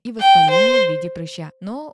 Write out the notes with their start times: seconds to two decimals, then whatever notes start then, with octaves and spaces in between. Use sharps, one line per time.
0.21 G5
0.50 C5